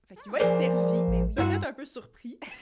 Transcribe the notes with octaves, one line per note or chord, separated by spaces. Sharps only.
F3 G#4 A#4 C5 D5
A1
G2 E4 F#4 F#5 C6 E6